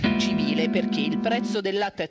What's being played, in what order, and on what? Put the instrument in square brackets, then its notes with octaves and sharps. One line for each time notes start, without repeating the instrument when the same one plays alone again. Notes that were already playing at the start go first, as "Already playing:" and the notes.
[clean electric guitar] G3 G#3 A#3 B3 E4 F4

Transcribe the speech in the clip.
civile perché il prezzo del latte è